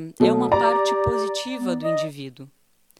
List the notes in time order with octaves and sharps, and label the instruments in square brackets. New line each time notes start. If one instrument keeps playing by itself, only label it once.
[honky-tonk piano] B2 F#3 A3
[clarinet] G4 [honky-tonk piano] D5 A#5
[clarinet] B3
D#5